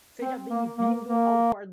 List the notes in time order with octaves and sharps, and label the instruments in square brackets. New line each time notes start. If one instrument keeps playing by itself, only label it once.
[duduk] C4
A#3
A#3
A#3